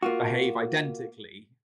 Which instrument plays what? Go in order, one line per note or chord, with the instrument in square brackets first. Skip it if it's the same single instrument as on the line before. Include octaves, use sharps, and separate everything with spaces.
[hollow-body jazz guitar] A#3 F4 F#4